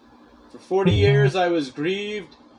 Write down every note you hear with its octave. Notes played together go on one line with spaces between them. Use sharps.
F3
G#2
F#2
G2
C#3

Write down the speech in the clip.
for forty years I was grieved